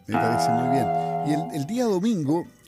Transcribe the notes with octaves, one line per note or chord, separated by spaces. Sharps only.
E2 F5